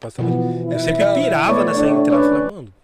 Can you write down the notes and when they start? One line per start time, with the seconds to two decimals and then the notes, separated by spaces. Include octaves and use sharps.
0.19 B2 E3 F3 B3
0.65 E4
1.49 A3 B3 C#5 D5
1.77 A2 D4
2.10 C#4 B4 C#5 D5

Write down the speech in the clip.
passava de. Eu Era sempre legal, né? pirava nessa É. entrada. Falava, mano.